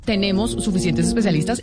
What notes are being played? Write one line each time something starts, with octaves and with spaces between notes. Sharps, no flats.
A#2 C#5 E5
A#2
A#2
A#3
A#2
A#2
A#3
F#3